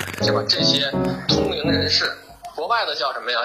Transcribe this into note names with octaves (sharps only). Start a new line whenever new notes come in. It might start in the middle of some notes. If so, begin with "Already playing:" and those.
A2 G#3 C#4 G#4 C5
C3 E3 G#3 C#4
C#2 C3 F#3
E1 D#2 D#3 G#3 C#4
F#1 F#2 C#3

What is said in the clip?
是吧？这些通灵人士，国外的叫什么呀？